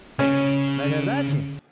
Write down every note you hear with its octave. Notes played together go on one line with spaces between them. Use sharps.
C#3 C#4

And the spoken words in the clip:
Não é verdade?